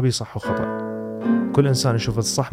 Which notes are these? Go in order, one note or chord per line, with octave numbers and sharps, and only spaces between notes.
A2 D4 B4 C#5 F#6
A#2 G3 A#3 C4